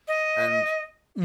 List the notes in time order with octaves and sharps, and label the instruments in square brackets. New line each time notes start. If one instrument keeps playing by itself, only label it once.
[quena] D#5